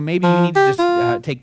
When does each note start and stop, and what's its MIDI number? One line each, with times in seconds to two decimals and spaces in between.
0.24 0.47 53
0.56 0.70 67
0.79 1.14 65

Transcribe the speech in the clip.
maybe you need to just uh, take